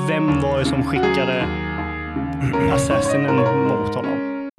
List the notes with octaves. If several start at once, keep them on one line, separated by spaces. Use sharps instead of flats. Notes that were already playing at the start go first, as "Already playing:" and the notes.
Already playing: F#3 C#5
D#2
C#3
F#4
F#3 G#4
D#2
D#2
C#3
C#4 A#4
C#5
G#2 C#5
C#5
D#5
G#2 A#4
C#5
A#4
G#3
C#4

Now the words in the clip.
vem var det som skickade assassinen mot honom?